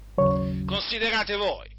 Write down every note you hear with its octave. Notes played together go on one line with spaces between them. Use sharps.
D#2 C#3 F#3 C#5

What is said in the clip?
considerate voi.